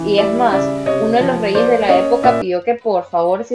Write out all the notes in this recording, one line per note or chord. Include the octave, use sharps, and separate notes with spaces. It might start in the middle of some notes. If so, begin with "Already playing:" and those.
Already playing: C#3 E3
G3 D5 E5
C#3 D5 E5
C3 C#5 D#5
F3
A#3 C5 D5
C#4 C#5 D#5
A#2 D5 E5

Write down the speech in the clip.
Y es más, uno de los reyes de la época pidió que por favor se